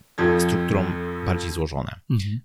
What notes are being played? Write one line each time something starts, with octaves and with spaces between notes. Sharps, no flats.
F2 F3 A4 G#6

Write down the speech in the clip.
strukturą bardziej złożone, Mhm.